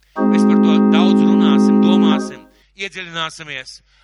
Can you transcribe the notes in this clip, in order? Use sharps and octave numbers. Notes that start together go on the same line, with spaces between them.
G#3 C4 D#4 F#4 G#4 C5